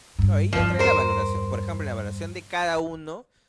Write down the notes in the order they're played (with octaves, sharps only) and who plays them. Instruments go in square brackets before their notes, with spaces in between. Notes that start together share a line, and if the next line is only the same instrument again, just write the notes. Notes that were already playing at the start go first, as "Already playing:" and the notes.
[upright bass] G2
[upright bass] E2 G2 [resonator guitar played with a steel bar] F3
[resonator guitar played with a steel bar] A#4 C5